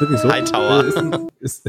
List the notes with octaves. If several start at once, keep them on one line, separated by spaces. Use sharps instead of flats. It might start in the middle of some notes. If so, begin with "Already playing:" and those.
Already playing: E6
D#4
D#4
E4
F#4 F6
G#4
G#4
F#4
G4
E4